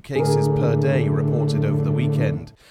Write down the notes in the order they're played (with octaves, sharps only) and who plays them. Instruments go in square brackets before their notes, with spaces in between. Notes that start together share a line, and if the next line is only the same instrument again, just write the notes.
[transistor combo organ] A2 D3 [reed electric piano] G#4 A#4